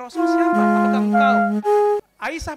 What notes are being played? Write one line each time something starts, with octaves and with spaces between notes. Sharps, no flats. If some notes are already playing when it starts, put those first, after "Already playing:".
E4 F4
G#3
F5
G#4 G#5